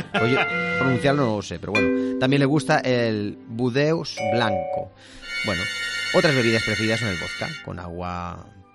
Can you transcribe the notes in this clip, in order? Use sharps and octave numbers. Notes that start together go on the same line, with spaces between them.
A4 F5
F3 B4
C4 G4 B4
C#5 D5 F#5
F6 F#6 A6 A#6 C7 C#7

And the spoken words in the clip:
Pues yo pronunciarlo no lo sé, pero bueno. También le gusta el Budeus blanco. Bueno, otras bebidas preferidas son el vodka con agua